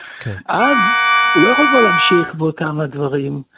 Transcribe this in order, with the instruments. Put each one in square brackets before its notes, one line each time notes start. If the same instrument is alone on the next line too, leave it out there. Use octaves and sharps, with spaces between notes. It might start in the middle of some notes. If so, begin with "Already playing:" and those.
[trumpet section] A#3 F#5 D6